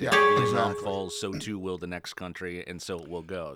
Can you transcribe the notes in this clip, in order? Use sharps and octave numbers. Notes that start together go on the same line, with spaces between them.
G4 G#4 C#5 D5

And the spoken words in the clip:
Yeah, if Vietnam exactly. falls, so too will the next country, and so it will go.